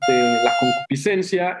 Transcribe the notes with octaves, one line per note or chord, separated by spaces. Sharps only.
F5